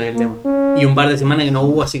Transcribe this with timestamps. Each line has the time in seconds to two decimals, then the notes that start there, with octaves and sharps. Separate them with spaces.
0.15 A#3
0.45 C#4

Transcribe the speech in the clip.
es el tema. Y un par de semanas que no hubo, así